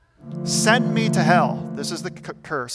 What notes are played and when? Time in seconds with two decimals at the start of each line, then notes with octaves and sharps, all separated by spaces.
0.19 D3 E3 F3 A3 A#3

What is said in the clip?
Send me to hell. This is the curse.